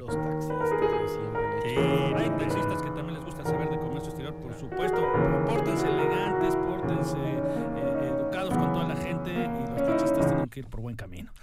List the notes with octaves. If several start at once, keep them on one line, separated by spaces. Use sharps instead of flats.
D#2 D#3 A#4
B4
A#4
G#4
G#4
G#4
A#4
D#2 C#3 E3 G#4
D#4
E4
D#4
G#4
B4
E2 D#3 A#4
F#4
G#4
A#4
B4
D#2 C#3 E3 A#4
G#4
E4
F#4
G#4
A#4
A#4
F#4
E4
D#2 C#3 E3
D#4
C#4
C#4
A#3
C#4
D#4
C#4
F#2 C#3 E3 B3
A#3
C#4
E4
D#4
C#4
C#2 C#3 E3 D#4